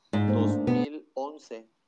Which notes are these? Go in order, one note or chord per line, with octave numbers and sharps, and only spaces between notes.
G#2
A3 A#3 C5
A3 A#3 D4
B2 B3